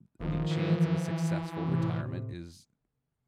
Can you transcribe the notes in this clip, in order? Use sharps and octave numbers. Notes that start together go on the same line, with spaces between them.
E1 D#3 F3
E3
A2 C3